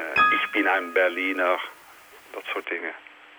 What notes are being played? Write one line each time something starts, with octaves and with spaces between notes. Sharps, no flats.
D#6 G#6 D#7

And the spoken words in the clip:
ik ben een Berliner, dat soort dingen.